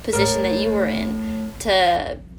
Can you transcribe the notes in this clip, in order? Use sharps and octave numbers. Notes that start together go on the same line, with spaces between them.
A2 A#4